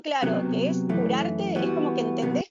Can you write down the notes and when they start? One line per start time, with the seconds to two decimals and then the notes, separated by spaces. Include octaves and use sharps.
0.23 C3 F#3 B3
0.89 F#2 E3 A3
1.55 E3 G3 B3 F#4
2.22 C3 F#3 B3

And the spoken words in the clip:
claro que es curarte, es como que entendés